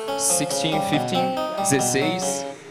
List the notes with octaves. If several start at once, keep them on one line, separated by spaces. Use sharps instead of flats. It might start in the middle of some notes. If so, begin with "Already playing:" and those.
Already playing: A3
C#4
F3
C#3
G3
B2
C4
D#4
G3
B2
F#3
C#3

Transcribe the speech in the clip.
16, 15, 16